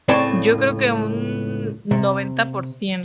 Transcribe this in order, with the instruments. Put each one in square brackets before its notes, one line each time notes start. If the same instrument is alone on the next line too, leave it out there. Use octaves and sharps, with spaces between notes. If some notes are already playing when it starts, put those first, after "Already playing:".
[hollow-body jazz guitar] C#2 A2 C4 C#5 D5 A5
C3